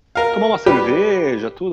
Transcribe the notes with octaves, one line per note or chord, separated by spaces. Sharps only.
A#4 F5
G3 G4 B4